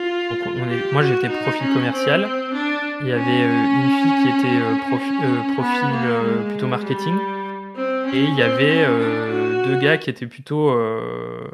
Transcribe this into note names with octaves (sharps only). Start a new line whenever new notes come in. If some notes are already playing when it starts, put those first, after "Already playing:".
Already playing: F4
G4
F#4
D#4
C#4
C4
C4
D4
C#4
C#4
B3
A#3
G#3
G3
C4
C#4
C4
C#4
D4
F#4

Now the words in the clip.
Donc on est, moi j'étais profil commercial, il y avait euh, une fille qui était profi- profil plutôt marketing. Et il y avait deux gars qui étaient plutôt